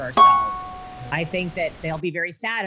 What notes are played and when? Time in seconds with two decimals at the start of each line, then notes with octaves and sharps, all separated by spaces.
0.17 F#5 C#6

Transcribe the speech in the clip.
ourselves, yep. I think that they'll be very sad.